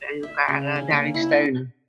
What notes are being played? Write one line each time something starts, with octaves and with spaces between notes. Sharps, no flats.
E5
C#3
C#4
A#3
E4
C#4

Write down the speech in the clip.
En elkaar daarin steunen.